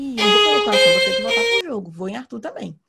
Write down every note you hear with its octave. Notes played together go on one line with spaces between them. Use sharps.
G#4
C5
A#4